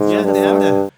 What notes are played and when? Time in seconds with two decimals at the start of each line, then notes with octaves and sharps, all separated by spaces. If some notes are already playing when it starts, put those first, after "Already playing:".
Already playing: G#2
0.24 G2